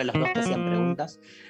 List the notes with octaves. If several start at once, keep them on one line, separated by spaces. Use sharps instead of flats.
D#3
F#4
A#3
F#3
F3